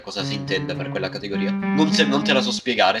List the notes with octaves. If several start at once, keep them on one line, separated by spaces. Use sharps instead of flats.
C#3
D3
C#3
G3
G3
G#3
G#3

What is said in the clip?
cosa si intende per quella categoria. Non, se- non te la so spiegare